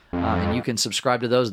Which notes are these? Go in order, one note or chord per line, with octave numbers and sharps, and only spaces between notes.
F2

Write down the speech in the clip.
uh, and you can subscribe to those.